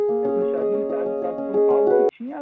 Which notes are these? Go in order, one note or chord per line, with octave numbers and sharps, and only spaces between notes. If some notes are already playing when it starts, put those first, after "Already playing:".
Already playing: G#4
A#3
C#4 G#4
C#4
G#4 D#5
C#4
G#4 D#5
C#4
G#4 D#5
C#4
G#4 D#5
C#4
F#4 B4